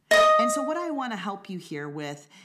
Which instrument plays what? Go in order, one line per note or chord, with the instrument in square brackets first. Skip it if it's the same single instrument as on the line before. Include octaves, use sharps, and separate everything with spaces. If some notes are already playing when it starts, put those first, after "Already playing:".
[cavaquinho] D#5 D#6